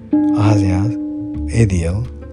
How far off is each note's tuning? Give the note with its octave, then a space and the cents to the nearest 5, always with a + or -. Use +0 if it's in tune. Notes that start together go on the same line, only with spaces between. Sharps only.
D4 +40